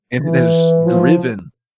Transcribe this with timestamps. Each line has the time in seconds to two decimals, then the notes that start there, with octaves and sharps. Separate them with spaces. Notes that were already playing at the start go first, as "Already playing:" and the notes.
0.25 E3
0.84 F3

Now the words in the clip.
and it has driven